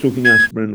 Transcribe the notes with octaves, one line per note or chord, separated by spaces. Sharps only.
G#6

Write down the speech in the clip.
talking aspirin